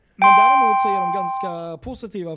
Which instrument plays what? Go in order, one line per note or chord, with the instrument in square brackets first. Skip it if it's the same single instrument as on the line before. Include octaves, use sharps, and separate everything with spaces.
[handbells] G5 C6